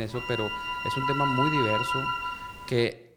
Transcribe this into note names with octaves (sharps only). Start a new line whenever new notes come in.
B5 F6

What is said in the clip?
eso, pero es un tema muy diverso que